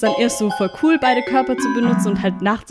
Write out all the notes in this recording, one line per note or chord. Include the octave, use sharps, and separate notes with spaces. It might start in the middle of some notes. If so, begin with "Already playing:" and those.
C5 C#5 E5 F5 G#5 C6
G5 G#5 F#6
C#5 A5 B6 C7
F#4
C4 C#4 B5
E3 F#3 G#3 B3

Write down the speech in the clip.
dann erst so voll cool, beide Körper zu benutzen und halt nachts